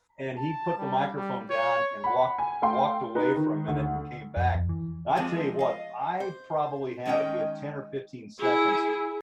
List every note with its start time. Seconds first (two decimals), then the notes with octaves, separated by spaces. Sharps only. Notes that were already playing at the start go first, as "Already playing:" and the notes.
0.38 A5
0.78 G3
1.13 G3
1.50 C#5
2.04 F#5 B5
2.38 G#5
2.62 A3 F5 G5 C6
3.15 D#4 B4
3.36 D#3
3.68 D2
4.37 F2
4.55 F2
4.69 E3
5.16 F3 G#3 C4
5.59 D#5 F5
6.20 C5
7.06 D#3 G#3 C#4 D#5 G5
8.40 E4 G#4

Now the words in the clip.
and he put the microphone down and walked walked away for a minute and came back. And I tell you what, I probably had a good 10 or 15 seconds